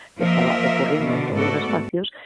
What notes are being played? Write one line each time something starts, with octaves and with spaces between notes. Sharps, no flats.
F3 A#3 A#4 D#5 E5
B2 D3
G#2 A3 B3 F#4 A4 D5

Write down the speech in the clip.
que estaba ocurriendo en todos los espacios